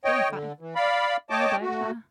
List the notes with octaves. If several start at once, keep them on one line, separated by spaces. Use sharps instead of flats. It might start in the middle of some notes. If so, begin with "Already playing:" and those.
C#5 D#5 G5
D3
E3
D5 F5 B5
C#5 D#5 G5 A5 D6
A3 F#4